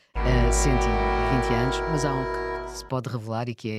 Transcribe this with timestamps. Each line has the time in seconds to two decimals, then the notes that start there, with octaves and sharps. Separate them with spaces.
0.16 G#1 B2 A3 E4 F#4 G4 A#4